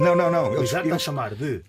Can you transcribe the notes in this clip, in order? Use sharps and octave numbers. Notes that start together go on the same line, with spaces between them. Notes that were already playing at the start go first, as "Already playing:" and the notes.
Already playing: C5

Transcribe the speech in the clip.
Não, não, não. Eles, eles, chamar de...